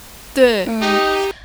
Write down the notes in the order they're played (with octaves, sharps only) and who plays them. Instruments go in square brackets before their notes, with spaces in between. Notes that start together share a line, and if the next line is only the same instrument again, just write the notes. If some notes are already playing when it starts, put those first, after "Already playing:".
[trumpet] D#4 [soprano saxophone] G4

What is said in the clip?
对，嗯，